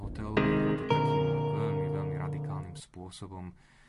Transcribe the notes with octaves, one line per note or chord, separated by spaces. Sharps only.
D1 G1
C3 D#3 G#3
A#2 D3 C4 A#4